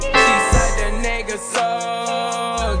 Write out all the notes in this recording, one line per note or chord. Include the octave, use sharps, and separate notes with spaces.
G4 A4 C5 C#5 E5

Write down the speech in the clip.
She said the nigga so.